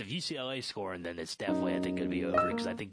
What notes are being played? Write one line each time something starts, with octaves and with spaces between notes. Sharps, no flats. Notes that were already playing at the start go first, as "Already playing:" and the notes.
F#2 D#4
D#5 E6
A#3